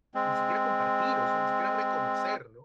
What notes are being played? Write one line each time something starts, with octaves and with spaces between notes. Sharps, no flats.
G#3 C4